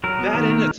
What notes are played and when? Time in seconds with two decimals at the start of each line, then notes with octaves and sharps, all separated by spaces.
0.04 F#3 A#4
0.19 B3
0.35 D#3
0.49 A3 A#4